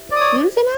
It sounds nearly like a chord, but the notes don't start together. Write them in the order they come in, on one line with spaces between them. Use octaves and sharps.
D5 D#6 C#5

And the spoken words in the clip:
許せ